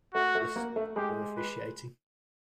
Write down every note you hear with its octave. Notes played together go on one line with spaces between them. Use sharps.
A3 F#4
A3
A#3
A3
G#3 G4
B4